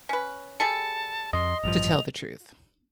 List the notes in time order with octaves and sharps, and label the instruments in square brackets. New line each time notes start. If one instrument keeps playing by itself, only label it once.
[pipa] C#4 B4
[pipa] G3 G#4 A4 [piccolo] A5 [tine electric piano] C#7
[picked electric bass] F2 [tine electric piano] D#5 [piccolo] C6
[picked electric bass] A1 G2 F3 [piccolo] F7